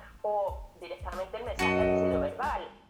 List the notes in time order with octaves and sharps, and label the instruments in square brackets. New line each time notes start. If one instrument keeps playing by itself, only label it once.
[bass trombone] F#2 [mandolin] F#4 A4 D#5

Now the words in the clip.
o directamente el mensaje ha sido verbal.